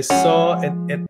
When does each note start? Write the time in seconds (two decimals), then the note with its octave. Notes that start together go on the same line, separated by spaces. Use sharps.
0.10 F3 G#3 C#4 F#4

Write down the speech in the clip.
saw an, an